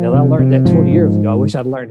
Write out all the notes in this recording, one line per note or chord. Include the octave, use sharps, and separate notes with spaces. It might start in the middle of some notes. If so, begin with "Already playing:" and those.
Already playing: F3
C3
C3
G#2 F3
G#2